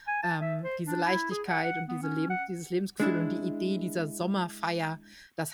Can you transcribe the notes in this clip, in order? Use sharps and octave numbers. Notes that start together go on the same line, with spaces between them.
G#5
A5
E5
C5
D4
E4
G#4
F#5
F#5
B3
C#4
F#5
G#3 D4 E4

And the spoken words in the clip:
Ähm, diese Leichtigkeit und diese Leben, dieses Lebensgefühl und die Idee dieser Sommerfeier, das